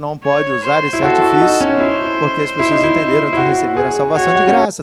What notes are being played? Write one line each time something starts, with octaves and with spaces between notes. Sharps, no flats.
C#5
C5
E4
F#4 A4
F#4
D#4
C#4
E4 C5
E4
D#4
E4
E4
F#4
G#4
F#4 C#5
F#4
C#4